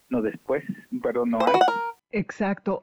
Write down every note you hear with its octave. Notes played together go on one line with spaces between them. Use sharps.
C5
B4
F#4
F#5
A#4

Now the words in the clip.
no después, pero no antes. Exacto.